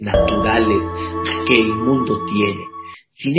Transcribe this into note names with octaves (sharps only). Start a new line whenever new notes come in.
F2 E4 A4 D5 C#6